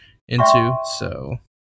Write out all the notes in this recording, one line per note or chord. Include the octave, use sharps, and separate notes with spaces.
D5 E5 G5 C6 C#6